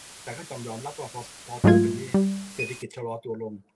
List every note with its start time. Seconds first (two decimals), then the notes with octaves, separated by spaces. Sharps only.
1.64 G#2 F#3 G#3 A3 F4 G#6
2.14 G3
2.59 D#7